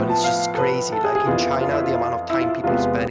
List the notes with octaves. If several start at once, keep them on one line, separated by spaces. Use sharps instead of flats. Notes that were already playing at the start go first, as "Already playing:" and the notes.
Already playing: A2 F3 B3
A5
F5
A4
B4
A4
G#4
G#4
F2 E3 B3 F4
F4
E4
F4
E4
F4
E2 C3 G#3 B3 F4